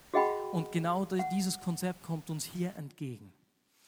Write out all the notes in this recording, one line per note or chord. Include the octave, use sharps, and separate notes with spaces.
F#4 G#4 D#5 F#5 G5 B5
F#5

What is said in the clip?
Und genau dieses Konzept kommt uns hier entgegen.